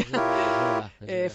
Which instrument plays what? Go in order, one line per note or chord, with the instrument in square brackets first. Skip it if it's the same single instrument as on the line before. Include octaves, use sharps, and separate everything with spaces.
[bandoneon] E4 F4 G4 A#4 C#5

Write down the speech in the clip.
Es verdad, es verdad. Es eh, verdad.